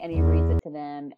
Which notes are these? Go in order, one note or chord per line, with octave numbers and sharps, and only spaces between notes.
E2